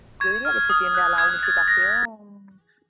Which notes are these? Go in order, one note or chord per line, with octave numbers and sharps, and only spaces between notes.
C#6 G#6
F6
D#6
F#6
D#6 G#6
D#6 A6
D#6 A#6